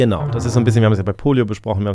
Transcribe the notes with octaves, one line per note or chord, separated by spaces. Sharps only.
D3
A#2
F2
F#2
A2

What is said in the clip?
Genau, das ist so ein bisschen, wir haben es ja bei Polio besprochen, wir haben